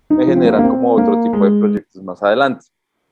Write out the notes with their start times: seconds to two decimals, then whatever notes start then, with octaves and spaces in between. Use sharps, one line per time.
0.10 D#4
0.27 F3
0.36 C4
0.45 A#3
0.59 A#3
0.63 C4
0.98 A#3
1.33 G#3